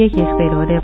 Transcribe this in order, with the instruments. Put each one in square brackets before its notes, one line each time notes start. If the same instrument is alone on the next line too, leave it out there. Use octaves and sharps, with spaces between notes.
[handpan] D#4 G4